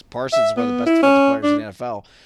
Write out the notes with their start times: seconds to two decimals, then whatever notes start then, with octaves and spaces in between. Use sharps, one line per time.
0.33 E5
0.57 B3
0.86 E4
1.03 C#4
1.43 D4